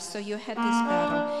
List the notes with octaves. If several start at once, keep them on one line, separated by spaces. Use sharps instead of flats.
A#3
D4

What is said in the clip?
So you had this battle,